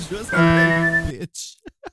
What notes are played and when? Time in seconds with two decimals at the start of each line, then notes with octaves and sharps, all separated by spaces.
0.28 G6
0.34 E3 F6
0.46 G6
0.57 A6
0.69 A#6
0.82 A6
0.92 A6